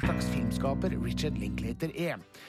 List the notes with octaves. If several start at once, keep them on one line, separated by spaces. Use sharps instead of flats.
B1 G#2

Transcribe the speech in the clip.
slags filmskaper Richard Linklater er.